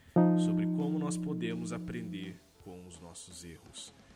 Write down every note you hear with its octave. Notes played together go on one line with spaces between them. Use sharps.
F3 D#4